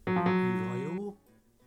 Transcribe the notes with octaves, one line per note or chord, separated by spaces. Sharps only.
F#3
F3
F#3